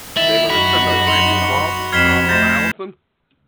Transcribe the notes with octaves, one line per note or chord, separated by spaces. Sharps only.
D#3 E4 A6 F7
F#2 D#4 F#4 B5 B6
C6 C#7 F7 G7
F2 F6 G#6 B6 C7 E7 G7
A3 G6 A6 A#6 E7